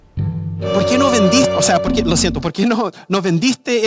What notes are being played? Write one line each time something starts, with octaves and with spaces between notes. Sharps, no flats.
G2 D3 E3
F#2 A#4 D5
F1 A#3 C4